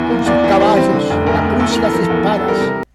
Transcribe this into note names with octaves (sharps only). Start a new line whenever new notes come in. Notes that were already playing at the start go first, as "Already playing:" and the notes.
Already playing: E2 E3
A#3
E2 D5
E3
G3 C5
C4
D3
F1
D2 A#4
A3
E2 A4
A#4
E3
A4
F3 A#4
A4
E2 A#4
E3 A4
A4
G3 A#4
C3 A#4